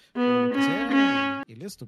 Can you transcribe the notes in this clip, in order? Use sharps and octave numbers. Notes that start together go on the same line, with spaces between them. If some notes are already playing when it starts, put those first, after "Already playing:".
B3
C#4
C#4